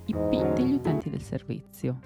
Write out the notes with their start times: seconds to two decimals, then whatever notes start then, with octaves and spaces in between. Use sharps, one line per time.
0.13 E2 G#2
0.37 D3 F#3 C#4
0.61 B2
0.85 F#3 A3 E4 G#4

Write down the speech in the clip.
IP degli utenti del servizio.